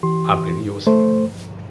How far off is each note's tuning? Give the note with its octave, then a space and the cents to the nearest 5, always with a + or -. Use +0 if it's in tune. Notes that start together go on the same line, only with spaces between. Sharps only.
E3 +0 G4 -40 C6 +15
A3 +0 C5 +0